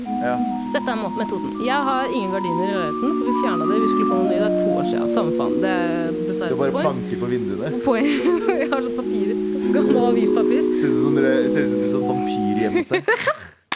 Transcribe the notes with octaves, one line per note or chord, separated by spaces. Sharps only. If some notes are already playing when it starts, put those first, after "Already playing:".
G#3 B3 D#4 F#5
F#5
F#5
A#5
G#3 B3 F4 A#5
B5
A#5
A#5
G#3 D#4 F#4 A#5
D6
B5
B3 F4 D6
B5
B5
A#5
B5
A#3 D#4 F#4 A#5
D6
A#3 D4 F#4
B5
D6
D#6
G#3 B3 D4 F#4 D6
D6
D6
F5
F#3 D4 F4 D#5
D#5
D#5
F5
A#3 F4
D5
B4
B4
B3 D#4 F#4
F#3 A#3 D#4 A#4
A#4
F#3 D4 F4
G#4
F#4
B3 F4 F#4
G#4
A#4
A#3 F4 A#4
G#4
F#4
G#4
B3 F4 A#4
A#4
G#3 D#4 F#4
G#3 B3 F4 F#4
G#4
A#4
F#4
B3 D#4 F#4 G#4
B3 D#4 F#4 G#4
F#4
A#4
B4
G#3 D#4 F#4 B4
B4
B4
G#3 D#4 F#4 F#5
A#3 D#4 F#4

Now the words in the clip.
Ja. Dette er metoden. Jeg har ingen gardiner i leiligheten, for vi fjerna det. Vi skulle få noen nye. Det er to år siden. Samme faen. Det er Du besides har bare planker på vinduene. Poeng. Jeg har sånn papir. Gammel avispapir. Ser ut som sånn, som en sånn vampyr hjemme hos deg.